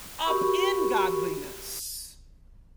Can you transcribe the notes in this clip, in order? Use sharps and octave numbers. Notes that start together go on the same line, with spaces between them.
F#4 G4 A#4 B5 C#6